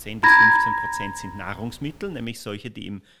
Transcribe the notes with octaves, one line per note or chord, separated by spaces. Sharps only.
A#5 B5 G#6 A#6